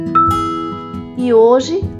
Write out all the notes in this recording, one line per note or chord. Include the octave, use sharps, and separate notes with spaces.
E6